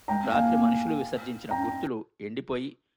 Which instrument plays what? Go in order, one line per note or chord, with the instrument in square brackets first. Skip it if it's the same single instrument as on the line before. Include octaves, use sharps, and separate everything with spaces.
[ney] G#3 [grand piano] G5 A#5
[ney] C4
[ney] A#3 [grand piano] F5 G#5
[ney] C4 [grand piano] G5 A#5
[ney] C#4
C4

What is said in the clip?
రాత్రి మనుషులు విసర్జించిన గుర్తులు ఎండిపోయి